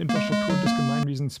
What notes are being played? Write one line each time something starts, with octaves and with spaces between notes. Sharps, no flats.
A#3
G#3
G#3
F#3
A#3